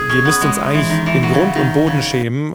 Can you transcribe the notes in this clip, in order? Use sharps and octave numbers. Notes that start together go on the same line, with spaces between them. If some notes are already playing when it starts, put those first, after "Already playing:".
Already playing: G#4
C#4
B3
G#3
E3
D#3
E3
F#3
C#3
D#3
C#3